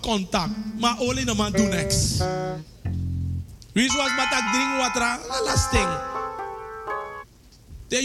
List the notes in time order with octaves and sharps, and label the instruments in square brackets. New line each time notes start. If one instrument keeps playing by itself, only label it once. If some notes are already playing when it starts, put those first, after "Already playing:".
[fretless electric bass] G#3 A3
C2 A2
[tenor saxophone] G3
[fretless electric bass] D#3 [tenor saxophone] F#3
[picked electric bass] F1
[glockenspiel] A5 C6 E6 C#7
F6 F#6 A6 B6 C7
G#5 A5 C6 D#7 G7
B5 E6 C7 D#7
D#7
F6
[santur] C4
C5 D5 G#5 E6
C4 G#4 B4
A4 C#6
G4
G#3 C#5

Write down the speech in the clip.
contact. Maar olie no man doet niks. Wie zoals maar dat drink water. Lasting. De